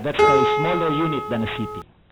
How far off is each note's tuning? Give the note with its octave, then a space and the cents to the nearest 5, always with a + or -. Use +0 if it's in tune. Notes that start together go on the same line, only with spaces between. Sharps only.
G#4 +35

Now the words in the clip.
That's a smaller unit than a city.